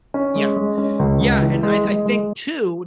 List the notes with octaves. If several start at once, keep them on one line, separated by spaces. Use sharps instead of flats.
C#4
G#3
G#3
C#4
C#2
C#2
E3
G#3
G#3
G#3